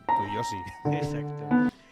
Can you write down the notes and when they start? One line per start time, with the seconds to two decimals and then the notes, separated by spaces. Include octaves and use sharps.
0.09 A#5
0.85 D3
1.51 B3